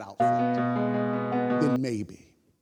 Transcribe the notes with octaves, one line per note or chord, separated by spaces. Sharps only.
B2 F5
B3
B2
G#3
G#3
B3
B3 F#5
B2